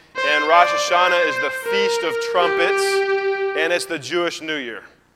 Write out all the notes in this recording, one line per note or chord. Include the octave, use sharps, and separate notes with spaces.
C5
D5
C5
A#4
G4